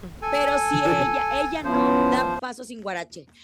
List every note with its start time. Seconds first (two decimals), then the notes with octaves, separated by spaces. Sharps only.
0.22 A4 G#5
1.64 F3 B3 C#4 E4 C5